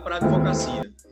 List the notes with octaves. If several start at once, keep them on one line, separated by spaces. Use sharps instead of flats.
D#2 D#3 G#3 A3 C4 E4
B3